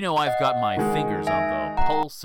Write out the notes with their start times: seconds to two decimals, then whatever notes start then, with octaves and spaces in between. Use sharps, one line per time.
0.26 D#5 F#5
0.77 D#3 G#3 D#4 G#4
1.27 E5 G#5
1.77 F#5 A#5